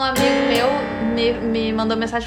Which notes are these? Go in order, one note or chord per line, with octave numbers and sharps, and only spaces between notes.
G2 A3 C#4 C5
D5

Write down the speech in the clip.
amigo meu me, me mandou mensagem